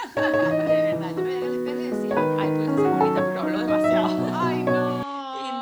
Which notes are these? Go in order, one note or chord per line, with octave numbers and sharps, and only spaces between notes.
D#4 C#5
C#5
E3
D#5
D#4 D#5
E3
F#4
B3
B3
G#3
C#5
D#3 B4
D#3
C#4
G#4
F#4
F#3
A4
F#3 C#5
D#4
D#4 D#5
E5
F#3
E5
B2
B2
B2 C#5